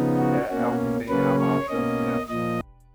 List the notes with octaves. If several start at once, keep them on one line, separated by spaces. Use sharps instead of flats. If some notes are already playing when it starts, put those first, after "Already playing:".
Already playing: C#3 F3 B3 D#4
F#4
B2 A#3 C#4 F#4
C#3 F#3 A#3 C#4 B4
C#5
B2 A#3 C#4 D#5
A#2 F3 D#5